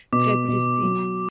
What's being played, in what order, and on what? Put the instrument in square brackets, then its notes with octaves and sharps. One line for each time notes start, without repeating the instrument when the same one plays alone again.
[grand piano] B2 [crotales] D6
[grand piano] B2
F#3